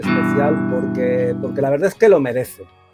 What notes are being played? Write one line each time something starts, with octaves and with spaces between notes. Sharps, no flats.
G2 B2 E3